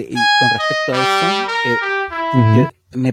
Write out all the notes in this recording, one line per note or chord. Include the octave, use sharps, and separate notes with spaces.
G#5
D#5
G3
A#4
G4
E4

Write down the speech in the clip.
y con respecto a eso, eh, me